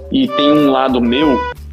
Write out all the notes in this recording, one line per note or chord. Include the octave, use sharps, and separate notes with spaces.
D5
B4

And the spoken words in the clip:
E tem um lado meu